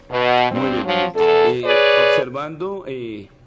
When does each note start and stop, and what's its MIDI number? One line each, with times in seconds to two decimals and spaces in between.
0.11 0.47 47
0.51 0.81 43
0.51 0.81 60
0.85 1.05 53
0.85 1.05 54
1.15 1.49 40
1.15 1.49 69
1.65 2.20 68
1.65 2.20 71
1.65 2.20 73
1.65 2.20 74